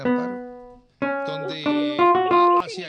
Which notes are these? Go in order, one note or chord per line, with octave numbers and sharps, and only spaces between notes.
B3
C#4
D4
F4
F#4
F4